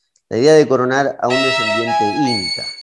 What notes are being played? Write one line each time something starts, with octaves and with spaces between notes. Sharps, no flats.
E5 A#5
G#5
C#7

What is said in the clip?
La idea de coronar a un descendiente inca.